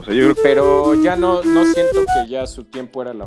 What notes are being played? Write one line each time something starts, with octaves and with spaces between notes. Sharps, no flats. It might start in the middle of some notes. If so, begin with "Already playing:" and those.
D#4
A4
G4
D#4
F4
E4
C5
G4
F#5